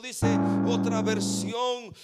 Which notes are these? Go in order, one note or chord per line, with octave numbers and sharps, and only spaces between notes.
A2 G3 C#4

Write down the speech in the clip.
dice otra versión,